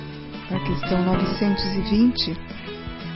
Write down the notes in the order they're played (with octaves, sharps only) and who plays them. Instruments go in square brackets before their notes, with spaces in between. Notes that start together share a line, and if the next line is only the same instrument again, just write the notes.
[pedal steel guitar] C#3 B5
F4 F5
F3 G3 G#3 A#3 C4
A#4 G#5
A3